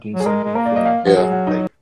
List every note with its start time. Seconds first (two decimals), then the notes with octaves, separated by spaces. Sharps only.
0.15 F#3
0.20 G#4
0.25 G#3 A#4
0.44 G#3
0.55 A#3 A#4
0.66 D5
0.76 D#5
0.85 F5
1.05 F3 F#4
1.16 F#3 G#4
1.32 F#4
1.47 D#4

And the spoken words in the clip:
doing something funny. Yeah, like